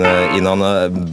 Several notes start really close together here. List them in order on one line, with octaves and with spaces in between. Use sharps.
A4 D#4 F4 C#5